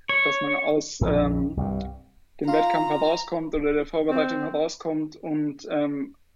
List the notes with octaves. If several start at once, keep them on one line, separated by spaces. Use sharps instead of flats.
C#5
A#1 F2 D3 D#3
C2 G2
F4 F5 A#5 C6
C4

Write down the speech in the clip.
dass man aus ähm, dem Wettkampf herauskommt oder der Vorbereitung herauskommt und ähm,